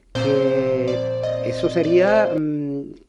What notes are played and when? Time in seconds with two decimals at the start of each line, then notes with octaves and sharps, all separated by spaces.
0.15 A#2 F3 C4 C5
0.88 D5
1.23 D#5
1.60 D#5
1.83 D5
2.08 C5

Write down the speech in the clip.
que eso sería... Mm,